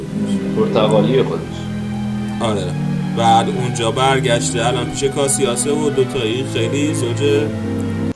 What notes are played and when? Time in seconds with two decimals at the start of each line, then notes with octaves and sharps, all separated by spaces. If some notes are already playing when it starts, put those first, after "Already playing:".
Already playing: C3 D#3 G3 B4
0.21 C5
0.83 C#5
1.13 E2 B2 G#3 G5
1.76 G5
2.06 A5
2.37 D3 F#3 A#3 G#5
2.69 G5
3.00 F#5
3.62 E2 C3 D#3 G5
4.24 F#5
4.86 B2 G#3 B3
5.48 E5
5.78 D5
6.10 A2 E3 A3 C#4 C5
6.41 A#4
7.34 G2 E3 A3 C4